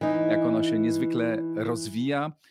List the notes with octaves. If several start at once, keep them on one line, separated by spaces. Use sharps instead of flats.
E3 D#4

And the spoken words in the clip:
jak ono się niezwykle rozwija.